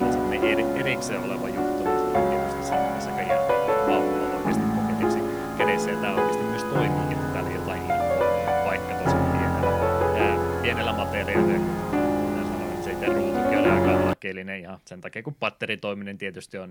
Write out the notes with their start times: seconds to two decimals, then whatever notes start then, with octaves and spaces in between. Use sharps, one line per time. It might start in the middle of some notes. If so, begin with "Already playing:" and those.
Already playing: C#2 B2 F#3 B3 D4
0.42 C#4 F4
1.57 D4 F#4
1.86 F#4 A4
2.15 C#2 C#3 F#3 C#5 F5
2.72 D5 F#5
3.29 C#5 F5
3.49 B4 D5
3.68 A4 C#5
3.87 D4 F#4
4.45 A1 A2 G#3
5.02 F4 G#4
5.60 G#4 B4
6.17 G#4 B4
6.75 F1 F2 D3
7.90 F5
8.00 D5
8.10 C#5
8.21 B4 D5
8.48 D5 F#5
9.05 F1 F2 C#3
9.63 B4 D5
9.82 A4 C#5
10.01 G#4 B4
10.20 F4 G#4
11.35 G#1 G#2 F3 G#3 F4 G#4
11.93 D4 F#4
13.07 C#4 F4
13.34 B3
13.45 C#4
13.55 D4
13.65 F#1 F#2 C#3 C#4 F4
13.84 D4 F#4